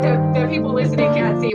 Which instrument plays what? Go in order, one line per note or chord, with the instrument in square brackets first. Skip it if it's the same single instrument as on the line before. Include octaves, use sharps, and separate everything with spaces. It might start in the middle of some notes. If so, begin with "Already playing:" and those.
Already playing: [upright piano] D#3 G3 [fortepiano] C4
[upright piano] G2
D#4
A3
D3
[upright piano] A#3 [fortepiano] D4
[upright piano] F3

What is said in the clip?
The, the people listening can't see.